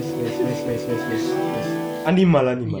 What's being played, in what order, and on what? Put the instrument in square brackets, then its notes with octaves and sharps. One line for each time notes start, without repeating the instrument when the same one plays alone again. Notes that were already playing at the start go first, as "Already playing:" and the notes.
Already playing: [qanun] D3 B3 E4
F#3
B3 D4
D3
F#3
F#3
B3 E4
F#3 F#4
B3 E4
F#3 B3 F#4
G3 G4
E3
A3 A4
E3 D4
E4
B3
D4
E3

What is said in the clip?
wis wis wis wis wis wis Animal animal.